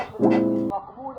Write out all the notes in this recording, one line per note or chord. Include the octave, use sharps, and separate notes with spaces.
A#2 G#3 C4 E4